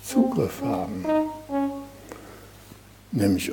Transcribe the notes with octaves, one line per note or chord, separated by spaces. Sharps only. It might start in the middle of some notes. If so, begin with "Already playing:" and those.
C4
C#4
D#4
C#4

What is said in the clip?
Zugriff haben, nämlich